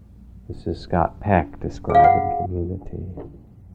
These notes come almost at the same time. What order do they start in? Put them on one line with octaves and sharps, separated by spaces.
G#4 F5 F4 F#5